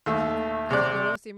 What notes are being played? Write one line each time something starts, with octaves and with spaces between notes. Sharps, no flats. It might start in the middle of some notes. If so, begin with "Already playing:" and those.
D#2 A3 E5
C3 G#4 D5 F#6